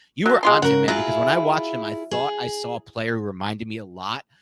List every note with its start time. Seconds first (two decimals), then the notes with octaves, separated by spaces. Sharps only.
0.26 F#3 A3
0.43 G#3 F4 C6
0.62 C#3 A#4 F#5
0.88 F#3 E4 F4 G#4
2.11 G#4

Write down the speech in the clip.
you were onto him, man, because when I watched him, I thought I saw a player who reminded me a lot